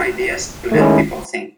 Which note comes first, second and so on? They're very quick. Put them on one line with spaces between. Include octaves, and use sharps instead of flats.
A3 D#3 G#3 C#4 E4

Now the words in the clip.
ideas to let people think.